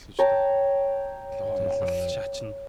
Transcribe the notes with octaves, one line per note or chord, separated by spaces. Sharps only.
C#5 G5 A5 A#5